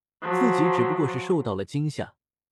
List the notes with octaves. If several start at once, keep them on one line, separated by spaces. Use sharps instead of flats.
F3 F#3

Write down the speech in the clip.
自己只不过是受到了惊吓，